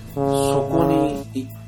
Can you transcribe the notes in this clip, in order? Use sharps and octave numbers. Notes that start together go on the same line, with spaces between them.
C#3
C#3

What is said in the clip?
そこに行っ